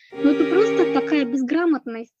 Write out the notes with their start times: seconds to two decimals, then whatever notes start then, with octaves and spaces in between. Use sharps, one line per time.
0.13 D#3 C#4 G4 A#4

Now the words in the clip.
ну это просто такая безграмотность.